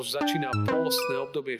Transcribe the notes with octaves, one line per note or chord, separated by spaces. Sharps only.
D4 G5
G#2 E6
D#3 C4 B4
D6 D#7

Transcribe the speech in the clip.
že začína pôstne obdobie